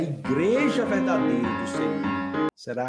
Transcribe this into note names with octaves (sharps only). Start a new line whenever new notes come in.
G2 C4
D#3 G#3 C#4
G2 C4
D#3 G#3
G2 C#4
D#3 G#3
G2
D#3 G#3